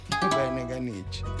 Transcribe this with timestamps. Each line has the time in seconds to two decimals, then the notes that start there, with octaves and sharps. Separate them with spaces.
0.12 G#4
0.21 G4
0.31 E4